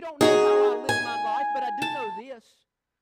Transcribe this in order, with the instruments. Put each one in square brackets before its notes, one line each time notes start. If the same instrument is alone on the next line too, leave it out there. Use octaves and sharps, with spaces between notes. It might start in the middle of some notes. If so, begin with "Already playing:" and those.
[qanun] D#4 F#4 A#5 [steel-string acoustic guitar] G#4
[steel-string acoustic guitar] G#5
[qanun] A5